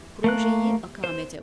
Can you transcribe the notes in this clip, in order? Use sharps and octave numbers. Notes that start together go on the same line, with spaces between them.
A3 A#3 F#6
C5